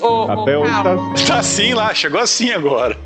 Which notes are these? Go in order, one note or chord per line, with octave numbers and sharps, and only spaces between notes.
G#2 F3 A#3
G#2 F#3 C#4 A#5
A#5
C#6
A#5
G#1 F#2 C#3 C#5
G#2 F#3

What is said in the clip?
O, Até o, hoje tá... tá assim lá, chegou assim agora.